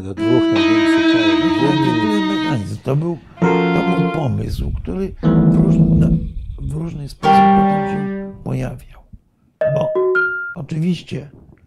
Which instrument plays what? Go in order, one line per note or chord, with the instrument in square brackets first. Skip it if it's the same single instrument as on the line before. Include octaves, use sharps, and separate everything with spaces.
[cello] E4
[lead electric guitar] D#4
[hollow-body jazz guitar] F3 C#4 F#4 [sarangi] F4 [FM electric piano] A4 A#4 C6
[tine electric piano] D#3 E3 G3 A3 B3
[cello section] G3 [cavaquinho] G4 A#4 C#5
[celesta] D#5
F#4
F6